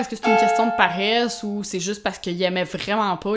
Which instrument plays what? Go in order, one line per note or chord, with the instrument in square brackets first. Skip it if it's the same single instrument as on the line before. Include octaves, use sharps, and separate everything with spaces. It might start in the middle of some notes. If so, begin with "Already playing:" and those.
[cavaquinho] A4 F5 G#5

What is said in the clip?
Est-ce que c'est une question de paresse ou c'est juste parce qu'ils aimaient vraiment pas